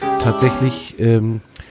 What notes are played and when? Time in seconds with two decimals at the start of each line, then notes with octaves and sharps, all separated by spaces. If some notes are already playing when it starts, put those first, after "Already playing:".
0.02 C#3 G#3 G4
0.21 D4 E4
0.41 E2 C#4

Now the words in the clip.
tatsächlich ähm,